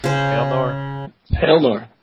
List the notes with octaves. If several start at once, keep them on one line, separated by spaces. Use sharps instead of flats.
C#3 C5